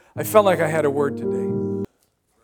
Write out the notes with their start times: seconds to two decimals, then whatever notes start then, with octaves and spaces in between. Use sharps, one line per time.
0.16 G#2
0.42 F4
0.69 A#3
0.95 A#3
1.22 G3
1.49 G#2